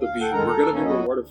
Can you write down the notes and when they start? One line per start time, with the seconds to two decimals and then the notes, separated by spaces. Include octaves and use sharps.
0.02 F5
0.21 A4 F#5 G5
0.33 D#3 G#3 A4 A#4 A#5
0.47 A4 A#5
0.72 B2 E3 A#3 C#4 A4
0.86 F#3 B3 F#4 D#5